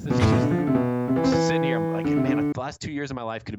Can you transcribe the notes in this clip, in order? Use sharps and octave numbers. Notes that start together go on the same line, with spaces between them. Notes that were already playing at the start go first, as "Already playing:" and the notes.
B2
A2
B2
D3
F3
D3
C3
B2
C3
E3
C4
E3
D3
C3
D3